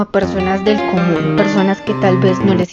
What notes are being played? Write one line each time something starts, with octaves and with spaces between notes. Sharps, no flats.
F2
G4
C#4
F4
G3
D#3
D4
A5
C3
C3
C3
A2